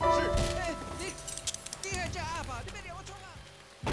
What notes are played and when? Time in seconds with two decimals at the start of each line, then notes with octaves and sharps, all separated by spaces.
0.01 F4 D5 E5 B5